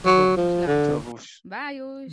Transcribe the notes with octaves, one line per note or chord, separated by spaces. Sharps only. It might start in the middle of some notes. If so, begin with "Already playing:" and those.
F#3
F3
D3